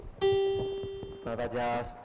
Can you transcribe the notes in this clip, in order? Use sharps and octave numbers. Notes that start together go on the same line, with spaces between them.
G4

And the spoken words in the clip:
那大家